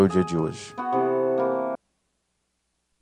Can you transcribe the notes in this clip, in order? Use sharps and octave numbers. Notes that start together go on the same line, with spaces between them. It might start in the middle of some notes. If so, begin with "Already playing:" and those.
G#4
B3 F#4
C3 E3 A4
E3 A#3